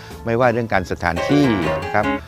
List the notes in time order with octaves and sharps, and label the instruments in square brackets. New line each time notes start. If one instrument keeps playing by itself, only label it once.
[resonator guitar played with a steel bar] G4 C5 C#5 D#5 G5
A#3 F#4
A#2 E3 A#3
E2 D#3 F3 G4 C#5
G4 G#4
G#3 C#4